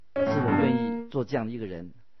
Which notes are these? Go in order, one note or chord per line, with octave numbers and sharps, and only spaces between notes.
C#4
A2
B2
G2
A#3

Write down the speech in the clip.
是否愿意做这样的一个人？